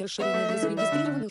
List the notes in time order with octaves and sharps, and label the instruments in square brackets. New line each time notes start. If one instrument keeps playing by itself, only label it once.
[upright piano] B3 [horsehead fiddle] E5
[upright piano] A3
A3
E3
[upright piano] G3 [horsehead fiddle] E5
[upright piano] D3
D3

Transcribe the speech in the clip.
расширение для зарегистрированных